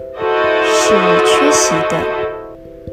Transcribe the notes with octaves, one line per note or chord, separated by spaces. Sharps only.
E4 F#4 A4 C5 D#5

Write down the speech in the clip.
是缺席的，